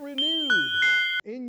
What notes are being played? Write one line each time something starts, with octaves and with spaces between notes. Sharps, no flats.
G7
F#6
C7